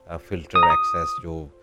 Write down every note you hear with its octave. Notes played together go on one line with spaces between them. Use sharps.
D#6
A#5
D#6